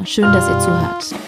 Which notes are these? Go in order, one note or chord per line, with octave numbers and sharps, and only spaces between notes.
F#2 B2 G3 F4 F6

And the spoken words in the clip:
Schön, dass ihr zuhört.